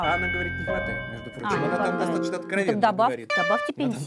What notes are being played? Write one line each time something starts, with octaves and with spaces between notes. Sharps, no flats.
F1 C3 G6 C#7 F#7
F#1 B1 G2 C#5 D#5 C6
F3 A#3 B3 G#4
E4 G4 C5
D5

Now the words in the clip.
хват- а она говорит, не хватает, между прочим. А, она там хватает. достаточно Ну, откровенно добавь- говорит. добавьте Она там пенсии.